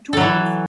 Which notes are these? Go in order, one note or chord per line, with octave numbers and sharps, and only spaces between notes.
E3 F#3 A4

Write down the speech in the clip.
tools